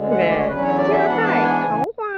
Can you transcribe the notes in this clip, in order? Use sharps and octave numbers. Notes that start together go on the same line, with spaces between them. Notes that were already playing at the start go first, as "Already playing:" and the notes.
Already playing: D2 D3 G#3
F#5
E5
D5
C#5
E2 D3 F#3 C#4 B4
C#5
D5
E5
G#2 E3 B3 D4 F#5
A5
G#5
C#3 E3